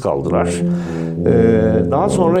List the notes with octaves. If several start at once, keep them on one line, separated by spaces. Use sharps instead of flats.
F2
F3
E2
F2
F2
C2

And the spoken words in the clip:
kaldılar. Daha sonra